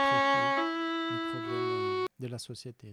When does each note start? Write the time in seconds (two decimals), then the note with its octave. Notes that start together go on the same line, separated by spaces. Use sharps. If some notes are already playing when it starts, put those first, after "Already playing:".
Already playing: C#4
0.57 E4
1.47 F#4